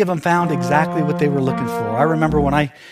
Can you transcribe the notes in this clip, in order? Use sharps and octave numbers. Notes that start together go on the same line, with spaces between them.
F3
A#3
B1